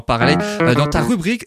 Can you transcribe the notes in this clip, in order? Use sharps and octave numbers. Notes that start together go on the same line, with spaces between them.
F2
G#3
E3
D3
A#2